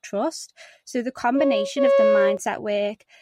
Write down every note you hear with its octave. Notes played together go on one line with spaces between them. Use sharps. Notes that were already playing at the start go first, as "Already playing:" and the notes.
C#5
C#5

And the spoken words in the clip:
trust. So the combination of the mindset work,